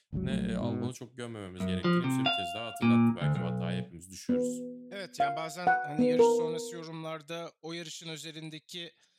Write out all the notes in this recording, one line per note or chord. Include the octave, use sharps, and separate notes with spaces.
G1 C#2 C#3 F#3
A#1 F#3 A3
G#2 B2
F#2
F3
C3
F5
A#2
D2
B1
B3
F5
F#5
B3
A#4